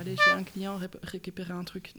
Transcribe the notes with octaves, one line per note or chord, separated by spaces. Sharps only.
D5